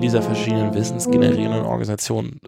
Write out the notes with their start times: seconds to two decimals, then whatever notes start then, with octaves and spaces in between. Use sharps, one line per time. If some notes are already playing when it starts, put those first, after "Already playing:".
Already playing: A2 F3
0.15 G#3
0.44 A2 F3 A3
1.04 A2 E3 B3
1.35 A3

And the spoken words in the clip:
dieser verschiedenen wissensgenerierenden Organisationen